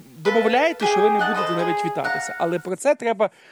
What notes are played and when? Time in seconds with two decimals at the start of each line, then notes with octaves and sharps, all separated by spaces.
0.25 A4 B4 F5 A5
0.80 G4 G#4 G5
1.19 D#4 F#5 A5
1.34 A4 C5 D#5 B5
1.59 G#4
2.04 F5 F#5 A#5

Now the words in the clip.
домовляєте, що ви не будете навіть вітатися. Але про це треба